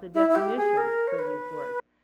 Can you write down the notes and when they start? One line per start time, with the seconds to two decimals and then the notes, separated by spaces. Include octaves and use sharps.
0.14 E4
0.29 E4
0.35 G4
0.57 G#4
0.77 A#4
1.08 C#5
1.19 B4